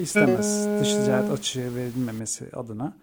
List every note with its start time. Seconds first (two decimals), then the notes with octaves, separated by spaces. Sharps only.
0.15 G#3
0.27 F#3
0.37 G#3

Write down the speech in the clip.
istemez. Dış ticaret açığı verilmemesi adına.